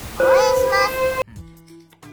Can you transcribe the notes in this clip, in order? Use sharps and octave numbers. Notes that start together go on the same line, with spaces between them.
B4 C5
C5